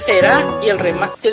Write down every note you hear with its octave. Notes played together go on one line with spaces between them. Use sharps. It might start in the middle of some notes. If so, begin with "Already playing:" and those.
Already playing: D5
C#5
D3 F#3 C#4
B4
E2 C#5
D3 F#3 C#4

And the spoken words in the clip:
será y el remate.